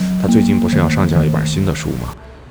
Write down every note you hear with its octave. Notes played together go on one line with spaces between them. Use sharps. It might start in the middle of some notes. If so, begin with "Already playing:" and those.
Already playing: F#3
A#3
D#3
D#3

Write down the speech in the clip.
他最近不是要上架一本新的书吗？